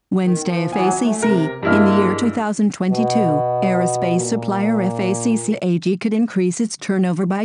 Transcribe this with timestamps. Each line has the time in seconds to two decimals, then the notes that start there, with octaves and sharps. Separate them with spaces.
0.24 D#3
0.46 F3
0.72 E3 F#3 B3 G#5
1.05 A3
1.22 C3 A#4
1.63 G2 G#3 A#3 E4 F6
2.91 B2
4.17 A#2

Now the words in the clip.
Wednesday FACC, in the year 2022, aerospace supplier FACC AG could increase its turnover by